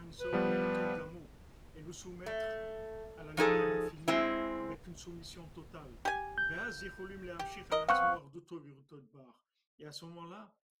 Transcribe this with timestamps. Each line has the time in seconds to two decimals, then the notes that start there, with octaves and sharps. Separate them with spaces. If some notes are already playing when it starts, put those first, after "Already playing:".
0.20 B4
0.33 F3 G3 B3
2.26 A3
3.37 F3 D#4 G#4 A4
4.08 G#3 C4 E4
6.05 G4 G#5
6.38 G6
7.39 G4
7.72 A#4 D#5
7.89 B3 C4 F5 C#6 F#6